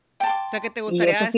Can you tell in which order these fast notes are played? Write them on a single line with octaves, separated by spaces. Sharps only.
G5 A5 C6 D6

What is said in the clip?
O sea, que te gustaría sí.